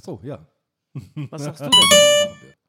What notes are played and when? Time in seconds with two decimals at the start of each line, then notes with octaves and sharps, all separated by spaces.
1.73 B5
1.82 C#6
1.91 D5